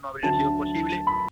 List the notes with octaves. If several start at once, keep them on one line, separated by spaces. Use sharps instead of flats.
D2 D3 F#3 A5
B5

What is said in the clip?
no habría sido posible.